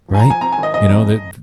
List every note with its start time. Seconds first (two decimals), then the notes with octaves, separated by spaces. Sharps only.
0.08 F3
0.14 G#5
0.20 A#5
0.25 F3
0.30 G#5
0.41 C4 A#5
0.52 G#5
0.58 G#1
0.63 D#5
0.74 F1 D#5
0.90 F2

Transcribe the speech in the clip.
Right? You know, that